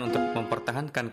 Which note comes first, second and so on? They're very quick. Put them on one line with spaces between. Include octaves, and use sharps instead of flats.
F4 B3 G#4 F5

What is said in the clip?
untuk mempertahankan